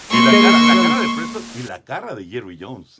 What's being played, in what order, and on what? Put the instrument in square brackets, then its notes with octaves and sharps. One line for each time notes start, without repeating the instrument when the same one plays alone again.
[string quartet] G#3 A#3 C6 C#6 E6